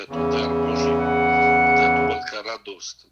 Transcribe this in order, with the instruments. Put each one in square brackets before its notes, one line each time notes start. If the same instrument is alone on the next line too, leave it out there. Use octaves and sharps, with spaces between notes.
[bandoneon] E2 C#3
[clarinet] F#5